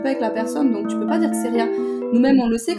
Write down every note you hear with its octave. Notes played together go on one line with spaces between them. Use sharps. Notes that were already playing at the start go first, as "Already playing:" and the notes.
Already playing: E4 D5
B4
B3
E4
A3
F5
E4
G4
B3
B4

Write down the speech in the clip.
pas avec la personne, donc tu peux pas dire que c'est rien. Nous-mêmes, on le sait, Mm.